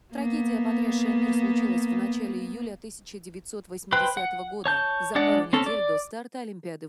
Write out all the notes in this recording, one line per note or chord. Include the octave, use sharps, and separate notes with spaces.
A#3 B3
B4 C5 G5 B5 F#6
F#5
C#5 A5 G6
G#3 D4 D5 F#5
C4 C#4 A4
D5